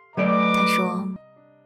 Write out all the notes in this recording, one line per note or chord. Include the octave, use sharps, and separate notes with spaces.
F#3 A3 B4 D5 D#5 D6